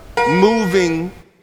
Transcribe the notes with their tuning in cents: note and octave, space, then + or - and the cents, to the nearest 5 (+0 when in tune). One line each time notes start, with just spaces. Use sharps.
A#4 +40 F5 +35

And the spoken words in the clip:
moving